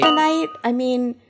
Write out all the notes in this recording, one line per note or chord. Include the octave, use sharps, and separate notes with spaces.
B3 D#6 F7 F#7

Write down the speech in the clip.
for the night. I mean,